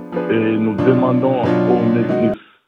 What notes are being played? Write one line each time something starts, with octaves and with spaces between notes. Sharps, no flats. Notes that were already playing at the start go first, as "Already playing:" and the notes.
Already playing: F3 B3 D4 G#4
F3 B3 D4 G#4 B4
B2 F#3 D4 F4
B2 F#3 D4 F4
D#3 G#3 D#4 F#4